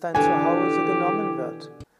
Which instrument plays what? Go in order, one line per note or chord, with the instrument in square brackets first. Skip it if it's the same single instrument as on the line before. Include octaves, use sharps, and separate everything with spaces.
[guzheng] B2 D3 [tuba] E3 [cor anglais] G4 [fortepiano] G#5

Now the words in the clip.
dein Zuhause genommen wird.